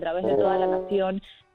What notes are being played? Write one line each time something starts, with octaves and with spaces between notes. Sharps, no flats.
A2
C#3
G#2
F#3